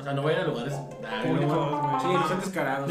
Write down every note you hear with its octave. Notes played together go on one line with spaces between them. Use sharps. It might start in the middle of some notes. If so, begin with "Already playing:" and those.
C#5
C5
C3 F3 G#3 C4 C#5
C5
C5
B4
B4
A#4
F4
E3 G3 B3 E4
D#4
D4
D4
C4
C4
C#4
D#4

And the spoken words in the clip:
O sea, no vayan a lugares no, públicos, güey. Sí, no sean descarados.